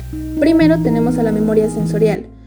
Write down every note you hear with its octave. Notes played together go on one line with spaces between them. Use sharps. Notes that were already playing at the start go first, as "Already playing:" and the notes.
D#4
D#4
E3
A#4
B3
G#4
G#4
E3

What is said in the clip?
Primero tenemos a la memoria sensorial.